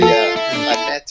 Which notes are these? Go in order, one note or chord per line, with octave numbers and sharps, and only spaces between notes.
F4 A4
E4
D4
E4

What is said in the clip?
Yeah, yeah. I met